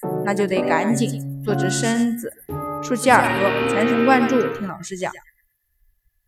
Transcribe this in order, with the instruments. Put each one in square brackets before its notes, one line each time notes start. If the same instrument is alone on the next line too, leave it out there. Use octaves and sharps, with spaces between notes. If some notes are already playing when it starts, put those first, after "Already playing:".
[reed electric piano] C3 D#3 F#3 D#4 F#4 A4
B3 D4 G4 D5 D#5 F#5
C#3
C2 C#3 A3 F4 F#5 F#6
[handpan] D3 D4 G#4
A#2 C#4
[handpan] F#4 [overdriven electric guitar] G4 A#4
[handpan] C4